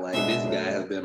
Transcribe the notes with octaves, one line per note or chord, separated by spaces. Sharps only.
B2 G#3 B3 D4 E5
F#3 A3 C#4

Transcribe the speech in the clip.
like this guy has been